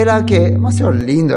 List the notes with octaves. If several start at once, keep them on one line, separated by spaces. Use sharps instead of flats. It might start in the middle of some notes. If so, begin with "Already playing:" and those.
Already playing: G2
A#3
G2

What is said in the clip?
era que, demasiado lindo